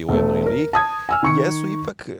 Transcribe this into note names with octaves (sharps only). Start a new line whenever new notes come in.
E1 A3
A#4
A5 D#6 G#6
G#5 E6 F6
D#3 C#6 C#7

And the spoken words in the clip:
je ujedno i lik, jesu ipak